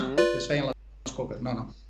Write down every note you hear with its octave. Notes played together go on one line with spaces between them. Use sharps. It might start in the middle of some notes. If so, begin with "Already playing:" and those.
F4 B4 D5